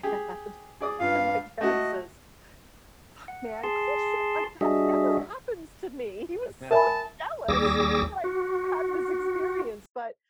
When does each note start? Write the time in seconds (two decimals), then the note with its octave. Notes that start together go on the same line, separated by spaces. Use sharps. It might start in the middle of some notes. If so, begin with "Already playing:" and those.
0.03 G4 G#4
0.81 G#4 D5 D#6
1.00 G2 F4 F5
1.61 A3 F#4 D#5
3.28 F#5
3.64 G#4 A5 C6
4.61 G3 D4 F#4 G#4 D#5 E5
6.71 A#4 E5 G#5 A5 B5
7.48 D#2 G3 G#4 D6 E6 A#6
8.24 F#4